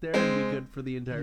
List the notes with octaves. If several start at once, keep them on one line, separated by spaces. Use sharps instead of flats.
G#3 C4